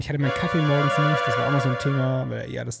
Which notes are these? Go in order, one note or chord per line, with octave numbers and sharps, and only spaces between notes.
B4 C#5 D5 F5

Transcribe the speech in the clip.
Ich hatte meinen Kaffee morgens nicht, das war auch noch so ein Thema, weil er eher das